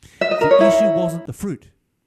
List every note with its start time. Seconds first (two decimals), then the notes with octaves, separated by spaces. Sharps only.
0.21 E5
0.31 D#5
0.41 A#4
0.51 C#5
0.61 E4